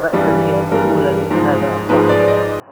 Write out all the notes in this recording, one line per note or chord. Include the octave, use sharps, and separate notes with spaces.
G2 E3 G3
G2 E3 G3 A#4
G#2 F3 G#3
G#2 F3 G#3 B4
D5
D#5